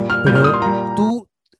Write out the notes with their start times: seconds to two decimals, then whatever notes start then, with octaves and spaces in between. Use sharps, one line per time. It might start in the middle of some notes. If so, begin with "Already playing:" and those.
Already playing: A#2 G3
0.10 F6
0.27 A#2 G3 G6
0.35 F6
0.44 D#6
0.54 C6
0.62 A#2 G3 A#5